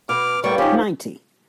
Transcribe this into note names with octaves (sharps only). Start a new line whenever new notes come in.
B2 D6 F6
A2 G3 A#3 B3 C#6
G#2 F3 C#4 G4